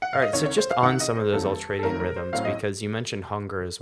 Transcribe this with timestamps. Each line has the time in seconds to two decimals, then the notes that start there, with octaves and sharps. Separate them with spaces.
0.02 F#5
0.13 F5
0.22 D#5
0.33 C2 C3 D#3 C#5
0.45 C#5
0.58 C5
0.70 F5
0.82 C2 C3 D#3 F#5
1.00 D#5
1.17 C5
1.32 F2 D#3 F#3 A3 A4
1.79 A4
1.83 F2 D#3 F#3 A3 A#4
2.00 A#4
2.16 C5
2.32 A1 A2 F#3 C4 F5
2.45 D#5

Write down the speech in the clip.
All right, so just on some of those ultradian rhythms, because you mentioned hunger as